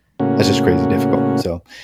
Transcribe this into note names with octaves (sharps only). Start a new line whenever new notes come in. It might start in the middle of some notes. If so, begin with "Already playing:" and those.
A2 C#3 A#3 C#4 F#4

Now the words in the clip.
that's just crazy difficult. So